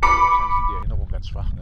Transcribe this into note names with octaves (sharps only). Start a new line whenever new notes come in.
B5 D6 C#7